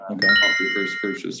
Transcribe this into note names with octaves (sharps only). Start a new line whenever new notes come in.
A#6
F6
F#7
C7